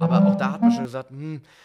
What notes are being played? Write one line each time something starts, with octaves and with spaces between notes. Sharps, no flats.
E3
F3
G3
A#3